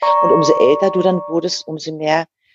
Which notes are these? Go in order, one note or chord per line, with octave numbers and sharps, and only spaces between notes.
D5 A#5 C#6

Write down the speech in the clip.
Und umso älter du dann wurdest, umso mehr